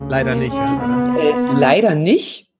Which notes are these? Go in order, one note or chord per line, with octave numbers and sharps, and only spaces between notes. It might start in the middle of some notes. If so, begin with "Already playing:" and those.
Already playing: D2 C#3
A#3
C#4
B3
C#3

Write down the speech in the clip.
Leider nicht, ja, oder? Äh, leider nicht.